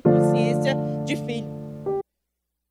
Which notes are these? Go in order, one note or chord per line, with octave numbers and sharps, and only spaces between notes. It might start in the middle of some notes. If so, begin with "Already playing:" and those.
D3 F3 A3 D4 F4
G4